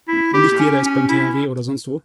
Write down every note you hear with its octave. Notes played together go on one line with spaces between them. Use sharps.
E4
G4
C#4
C#4
E4